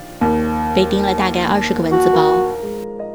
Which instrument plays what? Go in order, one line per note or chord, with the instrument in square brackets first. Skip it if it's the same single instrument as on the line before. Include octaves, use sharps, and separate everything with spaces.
[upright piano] D#2
[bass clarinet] F#4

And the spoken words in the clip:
被叮了大概二十个蚊子包，